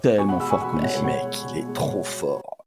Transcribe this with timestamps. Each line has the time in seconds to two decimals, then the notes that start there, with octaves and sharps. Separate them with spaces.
0.18 B2 G#5 C#6
0.29 F#5 B5
0.40 G#3 B5 E6
0.50 G#5 C#6
0.61 B2 F#5 B5
0.82 G#3 C#5 F#5
1.04 B2 C#5 F#5
1.25 G#3
1.46 B2
1.68 G#3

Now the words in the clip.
Tellement fort, Colissi. Mais mec, il est trop fort.